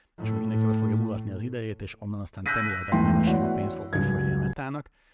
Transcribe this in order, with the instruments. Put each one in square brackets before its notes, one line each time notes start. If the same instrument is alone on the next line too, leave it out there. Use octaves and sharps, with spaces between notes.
[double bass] A2
A2
[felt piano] E6 F#6 G6 A#6 B6 D#7
E2 E3 G#3 A3 G5 C6
E4 F#4 C#5 D5 F#5
C#2 F#3 G3 G#6